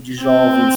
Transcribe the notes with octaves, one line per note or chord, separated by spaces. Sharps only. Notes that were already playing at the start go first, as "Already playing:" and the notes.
C4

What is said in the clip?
de jovens